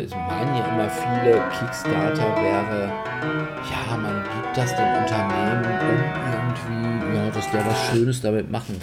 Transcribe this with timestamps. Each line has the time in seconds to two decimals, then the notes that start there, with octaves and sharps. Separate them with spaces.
0.12 B3
0.30 E3
0.47 B3
0.64 E3
0.81 B3
0.98 B3
1.15 C4
1.33 F#2
1.50 F#2
1.67 F#2
1.85 D#3
2.01 D#3
2.18 A3
2.36 E4
2.53 B2
2.71 B2
2.88 A3
3.05 B2
3.22 D#3
3.39 G3
3.57 C3
3.74 C3
3.91 D#3
4.08 G3
4.25 A2
4.43 B3
4.61 F#3
4.78 B3
4.94 E4
5.12 A2
5.29 F#3
5.46 E2
5.63 F#3
5.80 D#3
5.98 F#3
6.15 E2
6.32 E2
6.49 E2
6.66 E2
6.83 E2
7.01 D#3
7.19 E2
7.36 G4
7.53 B2
7.70 A3